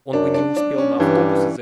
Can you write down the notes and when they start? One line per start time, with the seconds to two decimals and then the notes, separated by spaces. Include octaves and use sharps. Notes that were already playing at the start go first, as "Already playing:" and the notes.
0.13 F#2 D4
0.34 D4
0.57 D4
0.78 C#4
1.00 G2 E3